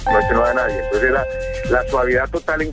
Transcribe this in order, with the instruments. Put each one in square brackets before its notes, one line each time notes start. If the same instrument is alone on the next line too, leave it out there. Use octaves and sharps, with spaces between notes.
[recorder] C5 [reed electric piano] G5 A5 A6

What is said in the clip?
no es que no da nadie. Entonces era la suavidad total en